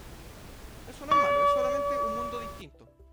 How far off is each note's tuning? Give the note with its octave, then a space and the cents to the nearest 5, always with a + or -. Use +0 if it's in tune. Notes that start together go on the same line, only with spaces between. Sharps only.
D5 -45 D6 -45